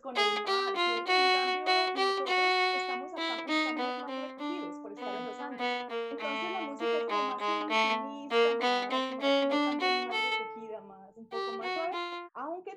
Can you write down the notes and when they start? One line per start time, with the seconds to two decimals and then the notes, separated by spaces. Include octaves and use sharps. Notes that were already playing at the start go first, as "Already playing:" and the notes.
0.16 G#4
0.47 G4
0.76 F4
1.07 F#4
1.67 F#4
1.97 G4
2.27 F#4
3.18 E4
3.48 D#4
3.78 B3
4.08 C4
4.39 D4
4.98 B3
5.59 B3
5.90 A#3
6.19 A3
6.79 A#3
7.10 G#3
7.40 G#3
7.70 A3
8.30 A#3
8.61 B3
8.91 C4
9.21 C#4
9.51 D4
9.81 F#4
10.12 A4
11.32 G4
11.63 F#4
11.93 F4